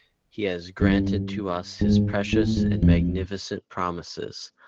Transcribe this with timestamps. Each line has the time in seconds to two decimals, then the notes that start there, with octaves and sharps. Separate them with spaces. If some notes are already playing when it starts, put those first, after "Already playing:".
0.81 G2
1.81 G#2
2.33 A2
2.57 G#2
2.82 F2